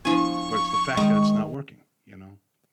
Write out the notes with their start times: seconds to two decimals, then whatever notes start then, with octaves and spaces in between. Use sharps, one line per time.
0.05 F3 B3 D4 E4 G#5 C#6
0.97 D#3 G#3